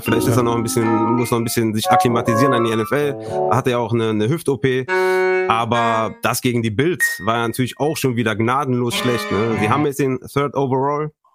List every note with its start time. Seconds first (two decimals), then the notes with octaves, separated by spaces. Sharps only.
0.06 B1 F#2 C4 D#4
0.82 E4 A#4 D#5 G#5 A#5 D#6 E6 A6
1.18 F5 C7 D7 D#7
1.85 C#5 F#5
2.03 B2 D#3 F3 G3
2.26 C#3 C5 C#5
2.58 D6 E6
2.98 A2
3.27 D3 F#3 A3
4.88 F#3
5.73 A#3
7.00 A#6
8.91 G#3 D5
9.48 A2 D3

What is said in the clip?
Vielleicht ja. ist er noch ein bisschen, muss noch ein bisschen sich akklimatisieren an die NFL. Hat er auch eine, eine Hüft-OP. Aber das gegen die Bills war natürlich auch schon wieder gnadenlos schlecht. Ne? Sie haben jetzt den Third Overall.